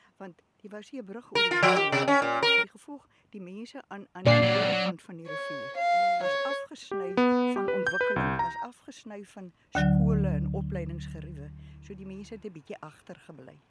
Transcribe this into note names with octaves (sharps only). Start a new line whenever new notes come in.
A#4
F4
F3
G4
C3
C#4
A#2
A#4
A#2 D3 D5 C7
F#3 G3
F#3
C#5
F5
C#5
G4
B3
G4
B4
G6
B4
C2
A#5
D2 D3 F#3